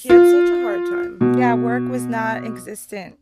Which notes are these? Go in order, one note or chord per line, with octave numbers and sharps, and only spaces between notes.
F4
B2